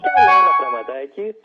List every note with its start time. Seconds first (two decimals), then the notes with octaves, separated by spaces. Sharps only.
0.04 F#5
0.16 G#5
0.28 C#6